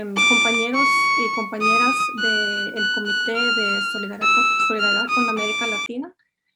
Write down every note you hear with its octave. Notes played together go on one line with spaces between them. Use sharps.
D6
C#6
D#6
F#6
F#6
F#6
F6
E6
F6
D#6
D6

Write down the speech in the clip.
compañeros y compañeras del Comité de Solidaridad Solidaridad con América Latina,